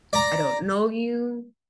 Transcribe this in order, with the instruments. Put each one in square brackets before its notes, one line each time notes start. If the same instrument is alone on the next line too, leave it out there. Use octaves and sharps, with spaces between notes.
[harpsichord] D5 A#5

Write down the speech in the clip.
I don't know you.